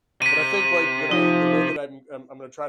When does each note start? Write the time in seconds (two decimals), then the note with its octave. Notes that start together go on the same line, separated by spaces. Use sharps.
0.22 C3 B6 D#7
1.11 F3 D#4